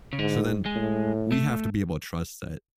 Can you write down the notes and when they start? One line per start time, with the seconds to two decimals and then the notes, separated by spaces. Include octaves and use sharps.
0.13 C#3
0.19 G#2 D3
0.66 G#3
0.75 A2
1.32 A3